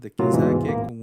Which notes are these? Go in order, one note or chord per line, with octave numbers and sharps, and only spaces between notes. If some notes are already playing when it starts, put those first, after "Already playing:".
A2 C3 F#3 A#3 F4
E2 G#2 B2 E3
A1 A#3